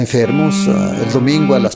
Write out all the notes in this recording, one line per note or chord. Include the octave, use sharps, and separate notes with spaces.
G3
C#3
G3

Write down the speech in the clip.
enfermos, a- el domingo a las